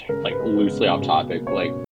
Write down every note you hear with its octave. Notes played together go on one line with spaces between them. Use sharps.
C#3 A#4
C#3
B4
G#3
B3
C#3
C#3
B2
B2
A#3
C#4 C#5
B2